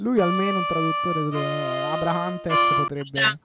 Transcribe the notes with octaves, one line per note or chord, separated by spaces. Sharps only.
D5
F4 D#5
F4 D5